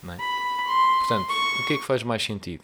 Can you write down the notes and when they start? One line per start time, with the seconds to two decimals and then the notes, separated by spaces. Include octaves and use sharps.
0.19 B5
0.68 C6
1.29 C#6